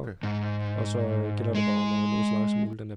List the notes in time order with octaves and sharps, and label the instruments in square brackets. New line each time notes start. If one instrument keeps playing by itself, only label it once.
[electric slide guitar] G#2
G#3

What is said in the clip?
Okay, Og så øh, gælder det bare om at nå så langt som muligt, den der